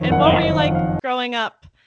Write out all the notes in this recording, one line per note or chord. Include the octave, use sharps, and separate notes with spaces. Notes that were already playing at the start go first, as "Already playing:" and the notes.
Already playing: F2 D#3 C#5
F#1 F#5
F5
F#1 D#5
D#5
D#3
F5
F2
F5